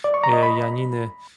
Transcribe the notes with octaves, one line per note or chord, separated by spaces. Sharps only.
D5
C#6
A#5
D#5
B5